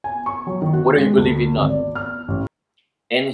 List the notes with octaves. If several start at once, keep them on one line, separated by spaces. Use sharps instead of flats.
G#5
C#6
F#3
D#3
F#4
G#3
D2
G#1
D5
F6
A1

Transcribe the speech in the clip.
whether you believe it or not. And